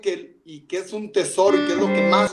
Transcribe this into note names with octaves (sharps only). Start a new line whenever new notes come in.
D4
G3 C5